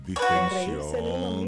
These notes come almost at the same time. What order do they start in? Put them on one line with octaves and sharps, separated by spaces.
C#5 B4 F#4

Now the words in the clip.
Distensión,